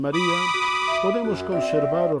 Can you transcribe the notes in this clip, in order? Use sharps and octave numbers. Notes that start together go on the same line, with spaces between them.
B5 D6 D#6
F#4
E5
F#2 F#4
C4 D5 E5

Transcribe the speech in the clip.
María podemos conservar o